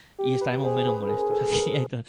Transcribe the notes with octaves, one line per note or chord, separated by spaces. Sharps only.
G4
B4
G#4 C5
B4
B4
G#4 A#4
A4
A#4